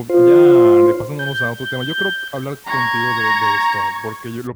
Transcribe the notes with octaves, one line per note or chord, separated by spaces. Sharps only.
F4 C5
G6
A#5 C#6 G#6